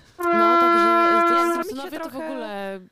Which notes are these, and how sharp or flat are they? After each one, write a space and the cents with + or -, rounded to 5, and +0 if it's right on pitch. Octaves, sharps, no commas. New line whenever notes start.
F4 -45